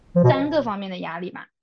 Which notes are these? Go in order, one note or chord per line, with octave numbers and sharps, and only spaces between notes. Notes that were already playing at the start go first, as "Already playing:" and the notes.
F3
B2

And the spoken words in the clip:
三个方面的压力吧。